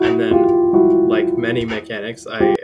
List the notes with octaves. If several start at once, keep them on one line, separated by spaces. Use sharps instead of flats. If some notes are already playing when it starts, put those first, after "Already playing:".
Already playing: E4 F#4
F4 G4
E4 F#4
F4 G4